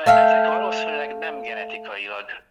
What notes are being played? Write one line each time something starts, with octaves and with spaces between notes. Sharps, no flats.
A3 E5 F5 G5